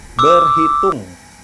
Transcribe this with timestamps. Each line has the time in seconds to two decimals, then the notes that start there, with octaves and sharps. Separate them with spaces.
0.19 D6 E6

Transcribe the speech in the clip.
berhitung.